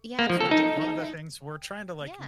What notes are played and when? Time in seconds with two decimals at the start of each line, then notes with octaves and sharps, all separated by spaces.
0.19 A#3
0.30 F3
0.40 A4
0.51 D#4